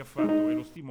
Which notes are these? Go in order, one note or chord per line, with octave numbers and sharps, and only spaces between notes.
D#4
G#3
D#4